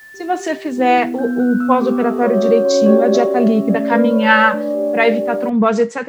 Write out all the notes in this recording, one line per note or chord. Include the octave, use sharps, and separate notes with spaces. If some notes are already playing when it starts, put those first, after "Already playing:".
Already playing: A6
G4
G4
G4
E4
B3
B3 G6
B3 F#6
B3 E6
G4 D6
A4 E5
F#4 C#5
C#4 C#5
F#4 C#5
G4 D5
G4
E5
C#4
E5
C#4
A3 D5
A3 B4
A3 C#5
A3 D5
D4 D5
G4
D4 D5
G4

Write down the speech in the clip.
se você fizer o, o pós-operatório direitinho, a dieta líquida, caminhar para evitar trombose, etc.